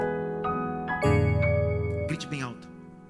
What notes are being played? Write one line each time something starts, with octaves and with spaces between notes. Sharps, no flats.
F2 A2 D3 G#4 D5 C#7